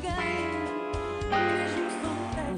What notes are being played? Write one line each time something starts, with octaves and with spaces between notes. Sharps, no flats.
E4 F4 G#4
A#2 G4 C5 D#5 G5 D#6 F#6